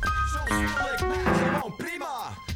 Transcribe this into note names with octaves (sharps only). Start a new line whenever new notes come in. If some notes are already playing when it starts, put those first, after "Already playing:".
D#6 G6
G#2 A#6
F#5 F6
F#4
E2 A2 E3 F3 G3